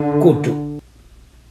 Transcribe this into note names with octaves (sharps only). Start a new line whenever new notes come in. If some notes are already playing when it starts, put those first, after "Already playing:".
Already playing: D3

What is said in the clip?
கூற்று.